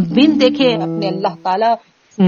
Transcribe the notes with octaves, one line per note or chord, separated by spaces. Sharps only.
D2
E3